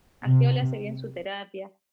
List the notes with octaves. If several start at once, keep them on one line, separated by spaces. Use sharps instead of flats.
C3